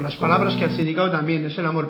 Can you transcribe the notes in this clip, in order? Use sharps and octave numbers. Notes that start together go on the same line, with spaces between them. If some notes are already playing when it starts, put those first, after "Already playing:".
B2 F#3 A3 A4